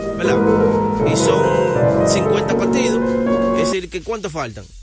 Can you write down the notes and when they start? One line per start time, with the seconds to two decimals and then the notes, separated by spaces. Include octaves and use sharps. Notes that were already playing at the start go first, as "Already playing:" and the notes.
Already playing: G#2 E3 G3 A#3 D#5
0.24 G#2 E3 G3 A#3 B4
0.36 A#4
0.47 A4
0.60 A#4
1.00 F#2 C#3 E3 G#3 A4
1.20 B4
1.25 A#4
1.43 C5
1.50 B4
1.75 F#2 C#3 E3 G#3 D5
2.00 D#5
2.25 A4
2.50 A#2 F#3 A#3 A#4
2.76 B4
3.02 C5
3.26 A#2 F#3 A#3 C#5